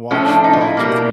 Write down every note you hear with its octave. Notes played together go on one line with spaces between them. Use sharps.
A2 F3 A3 C#4
D4
D#4
F4
E4
B2 G3 A#3